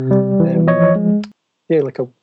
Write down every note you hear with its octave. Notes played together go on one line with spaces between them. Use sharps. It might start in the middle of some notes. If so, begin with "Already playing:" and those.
Already playing: C3
G3
E3
F3 C#5 D#5
G#3